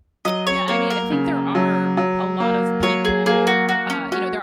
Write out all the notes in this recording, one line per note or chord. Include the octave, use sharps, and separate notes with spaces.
F#3 D#5
C#5
A#3 C#5
A#4
C#3
F#3
F#3
A#3
F#3 C#5
G#4
A#3 G#4
F#4
A#3 F#4
C#4
C#4 F#4